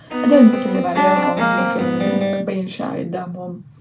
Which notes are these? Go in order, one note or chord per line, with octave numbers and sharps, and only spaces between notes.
B3 D#4
C4
C4
C4
G#3 D4
C4
G#3 A#3
C4
G#2 B3
G3
G3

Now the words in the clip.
هدول بسلم عليهم ممكن أبين شعري قدامهم.